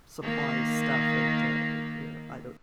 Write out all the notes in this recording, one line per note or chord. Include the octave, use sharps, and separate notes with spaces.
D#3 A#3